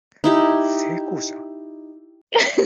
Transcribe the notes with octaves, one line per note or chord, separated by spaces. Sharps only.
D#4 E4 G4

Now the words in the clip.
成功者？